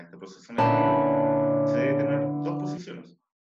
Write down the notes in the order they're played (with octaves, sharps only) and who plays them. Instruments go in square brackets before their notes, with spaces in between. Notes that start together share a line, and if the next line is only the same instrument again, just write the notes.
[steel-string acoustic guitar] A#2 C#4 A5 [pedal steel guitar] D3 E4 B4